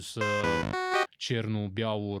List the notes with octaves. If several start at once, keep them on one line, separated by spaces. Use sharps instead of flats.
C5
E2 B4
G#1
F#4
F#4 G4 D#5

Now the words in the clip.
са черно-бяло